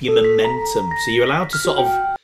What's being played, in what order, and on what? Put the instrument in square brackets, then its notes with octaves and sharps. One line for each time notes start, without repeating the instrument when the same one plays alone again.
[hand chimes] A4
B6
A#5
A#6
B6
F6
F#4
G5